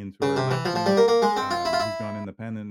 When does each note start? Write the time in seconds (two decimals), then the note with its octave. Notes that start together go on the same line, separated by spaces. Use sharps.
0.22 C#3
0.36 C3
0.51 E3
0.65 F3
0.75 F3
0.86 G3
0.97 A#3
1.08 A#3
1.22 G#3
1.37 C4
1.51 F4
1.65 E4
1.73 F4
1.80 E4